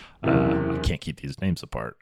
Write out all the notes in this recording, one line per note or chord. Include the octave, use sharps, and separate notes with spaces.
F#1 E2 C3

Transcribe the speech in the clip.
Uh, I can't keep these names apart.